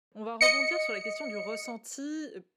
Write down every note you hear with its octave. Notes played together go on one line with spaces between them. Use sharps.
D#5 C#7